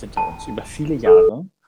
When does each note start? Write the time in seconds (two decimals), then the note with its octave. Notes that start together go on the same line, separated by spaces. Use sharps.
0.17 A5
1.06 A4